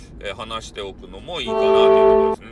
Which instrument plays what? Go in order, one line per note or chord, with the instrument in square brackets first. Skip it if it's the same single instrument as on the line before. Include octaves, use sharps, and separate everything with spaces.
[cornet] A3 [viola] G4